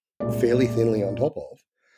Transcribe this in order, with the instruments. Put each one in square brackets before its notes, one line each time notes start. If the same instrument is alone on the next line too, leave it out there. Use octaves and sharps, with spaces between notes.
[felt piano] C2 A#2 G#3 D5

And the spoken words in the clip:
fairly thinly on top of,